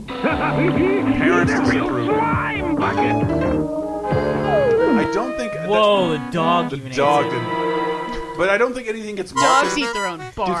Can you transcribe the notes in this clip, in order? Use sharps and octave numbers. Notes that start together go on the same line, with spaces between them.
C4 B4
G2
G#4
G#5
E4
C5
G#4 C5
G#4
E4 A#4
D#5
B3 C#4
G#3 B3
D#3 F3 E4 B5
A#4 B5 C6
F#3 G3 B4
A#3 A#4
B5
F#4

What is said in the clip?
Parents Parents a slime bucket. I don't think Whoa, the dog the even hates dog it. didn't like it, but I don't think anything gets marketed. Dogs eat their own bark.